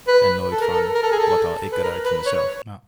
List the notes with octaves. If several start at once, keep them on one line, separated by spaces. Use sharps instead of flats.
B4
A4
A#4
A4
A#4
A4
G#4
A4
B4
A#4
B4
C#5